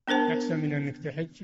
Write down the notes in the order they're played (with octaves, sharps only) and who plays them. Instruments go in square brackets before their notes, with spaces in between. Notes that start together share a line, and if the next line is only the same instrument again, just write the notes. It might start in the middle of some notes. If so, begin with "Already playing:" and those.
[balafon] B3 D4 A#4 C5 A5